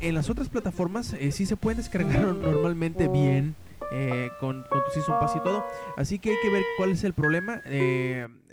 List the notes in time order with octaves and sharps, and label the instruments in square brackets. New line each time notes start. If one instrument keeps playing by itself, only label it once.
[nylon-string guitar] G3 E4
C3 C#4 D#4 E4 F#4 D5
G3
E2 C#5
A4 C5
[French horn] F#3
[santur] D5
E6
C#5
A#3
B4
[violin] A#4 B5
[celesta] G#6
F#4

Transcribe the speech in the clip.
en las otras plataformas eh, sí se pueden descargar normalmente bien eh, con, tu Season Pass y todo. Así que hay que ver cuál es el problema. Eh,